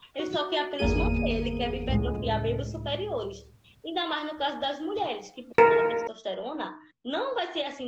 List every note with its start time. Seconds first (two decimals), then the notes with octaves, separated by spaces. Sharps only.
0.19 F#4
0.79 G1 E2 A#3 B3 G#4 D#7
1.89 C#2 A2 G#3
5.58 A#4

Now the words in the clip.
Ele só quer apenas manter. Ele quer hipertrofiar membros superiores. Ainda mais no caso das mulheres, que por conta da testosterona, não vai ser assim